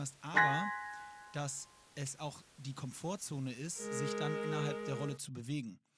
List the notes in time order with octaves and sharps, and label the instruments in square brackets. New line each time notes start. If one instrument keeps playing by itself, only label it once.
[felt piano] G#5 C6 F#6 G#6 A#6 B6
[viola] G#3 A#4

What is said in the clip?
hast, aber dass es auch die Komfortzone ist, sich dann innerhalb der Rolle zu bewegen.